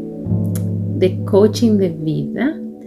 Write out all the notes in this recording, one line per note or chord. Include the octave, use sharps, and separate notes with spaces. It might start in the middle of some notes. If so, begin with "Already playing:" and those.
G#2 F3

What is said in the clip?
de coaching de vida